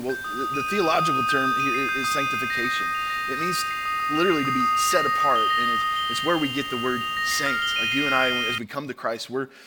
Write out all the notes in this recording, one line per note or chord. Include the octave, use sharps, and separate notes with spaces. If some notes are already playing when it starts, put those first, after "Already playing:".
G6
D#6
D#6
D#7
G6
D#6
D#6
D#7
G6
D#6
D#7
C7
G6
D#6
D#7
C7
A#6
D#6
D#6
F7
A#6
D#6
D#6
F7
C7
D#6
D#6
F7
C7
D#6
D#6
F7
A#6
D#6
D#6
G7
A#6
D#6
D#6
G7
F7
A#6
F7
A#6
F7
A#6
F7
A#6
C7
F6
G7
D#7
C7
F6
G7
D#7